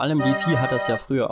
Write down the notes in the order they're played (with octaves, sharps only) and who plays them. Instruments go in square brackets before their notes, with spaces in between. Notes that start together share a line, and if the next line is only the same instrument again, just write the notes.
[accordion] G3 D#5